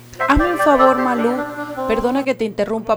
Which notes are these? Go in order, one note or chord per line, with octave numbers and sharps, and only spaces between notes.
C5 E5
D5 G5
D5 G5
A4 D5
G4 C5
D4
D4
D4
C4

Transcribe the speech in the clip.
La Hazme un favor, Malú. Perdona que te interrumpa.